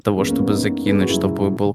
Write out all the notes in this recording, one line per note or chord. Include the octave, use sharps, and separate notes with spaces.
F#2 E3 G#3 B3
A#3 C#4
B3
B3 D#4
B3 D#4
G#4 B4
F#4
F#2 C#3 F#3 E4 G#4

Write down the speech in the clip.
того, чтобы закинуть, чтобы был